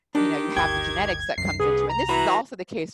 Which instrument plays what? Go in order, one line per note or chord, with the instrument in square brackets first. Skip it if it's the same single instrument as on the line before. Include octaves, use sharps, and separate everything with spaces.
[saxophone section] D#3 G4 [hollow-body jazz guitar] D4
[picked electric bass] G1 D2 [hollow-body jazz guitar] G5 [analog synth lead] G#6
[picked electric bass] C2 F#2 [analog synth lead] C7
[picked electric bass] C2 [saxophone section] G2 B3 [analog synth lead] G#4
[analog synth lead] A#5
[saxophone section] E3 F#4 [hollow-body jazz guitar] B5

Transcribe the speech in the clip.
you know you have the genetics that comes into and this is also the case